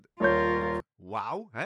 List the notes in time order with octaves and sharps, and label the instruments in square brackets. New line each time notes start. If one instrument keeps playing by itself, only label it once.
[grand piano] D#1 C#5 G6 [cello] F4 A#4